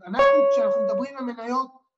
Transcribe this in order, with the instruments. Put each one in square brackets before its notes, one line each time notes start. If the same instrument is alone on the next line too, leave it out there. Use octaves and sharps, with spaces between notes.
[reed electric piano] C#5